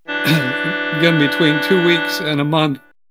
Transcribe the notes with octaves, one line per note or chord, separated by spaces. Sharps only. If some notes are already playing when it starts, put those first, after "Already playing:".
E3 F#3 D4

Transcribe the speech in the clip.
again between two weeks and a month,